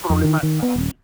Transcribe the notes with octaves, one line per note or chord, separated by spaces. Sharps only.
F2
D#3
D#3
B3
D#1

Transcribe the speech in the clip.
problema para mí,